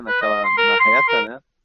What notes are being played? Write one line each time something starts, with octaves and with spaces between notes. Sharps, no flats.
B4
D#5
C6
A#4
C6
A#4